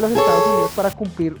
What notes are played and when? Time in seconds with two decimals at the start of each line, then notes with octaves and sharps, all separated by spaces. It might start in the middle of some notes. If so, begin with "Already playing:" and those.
0.15 G#4 A4 C#5